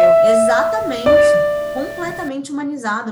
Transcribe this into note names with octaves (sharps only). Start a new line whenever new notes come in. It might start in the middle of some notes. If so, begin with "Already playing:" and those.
Already playing: E5
D5